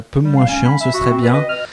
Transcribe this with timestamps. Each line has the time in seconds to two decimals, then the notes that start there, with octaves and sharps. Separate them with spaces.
0.24 G3
0.37 F5
0.49 C#4
0.65 B5
0.81 E5
0.94 F#4
1.11 C4
1.22 B4
1.34 D#5
1.49 F6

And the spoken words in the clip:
peu moins chiant ce serait bien.